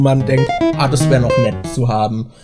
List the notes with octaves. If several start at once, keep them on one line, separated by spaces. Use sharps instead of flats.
G#2
A#4
F5
E4
D#3
B2
D#3
D2
C5
F#2
E3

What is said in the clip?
man denkt, ah, das wäre noch nett zu haben.